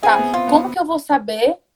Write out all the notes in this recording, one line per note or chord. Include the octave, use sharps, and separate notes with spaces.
C4 E4 G#4
B3
C4 F4
B3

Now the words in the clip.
Tá, como que eu vou saber